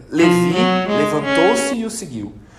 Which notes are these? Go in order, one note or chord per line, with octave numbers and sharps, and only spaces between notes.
F3
F#3
G#3
C#4